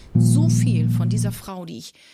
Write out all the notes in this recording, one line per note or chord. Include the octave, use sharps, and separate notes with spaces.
A#2 D#3 F3 G3 A#3